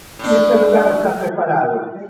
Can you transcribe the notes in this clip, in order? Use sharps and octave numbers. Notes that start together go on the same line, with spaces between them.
A2 D4